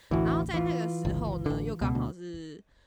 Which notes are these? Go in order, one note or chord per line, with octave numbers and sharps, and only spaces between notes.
A1 D2 E3 E4 F#4
E3 F4
G1 C#2
A1 D3
C#2 B2
D2